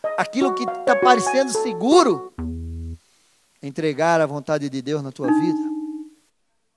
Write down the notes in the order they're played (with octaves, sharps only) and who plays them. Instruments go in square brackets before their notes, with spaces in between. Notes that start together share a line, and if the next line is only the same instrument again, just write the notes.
[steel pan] D#5
F#4
F5
C#5
F#4
G#5
A4
F#4
[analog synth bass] E2
[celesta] D4 D#4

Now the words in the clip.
aquilo que está parecendo seguro? Entregar a vontade de Deus na tua vida?